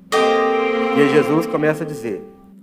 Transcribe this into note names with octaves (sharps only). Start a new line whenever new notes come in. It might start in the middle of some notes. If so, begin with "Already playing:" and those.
A#3 C4 G4 A4 D#5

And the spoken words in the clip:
E aí Jesus começa a dizer,